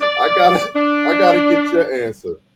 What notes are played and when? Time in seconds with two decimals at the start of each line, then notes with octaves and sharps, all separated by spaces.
0.02 D5
0.76 D4